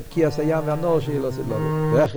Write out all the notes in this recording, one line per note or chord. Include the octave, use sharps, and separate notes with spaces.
D3
C3
D#3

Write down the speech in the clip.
פקיעס הים והנור שיהיה לא לו. ואיך